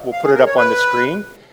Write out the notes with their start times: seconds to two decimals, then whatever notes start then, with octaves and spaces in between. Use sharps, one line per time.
0.12 F5
0.24 G#4
0.35 A#4
0.46 C#5
0.57 B4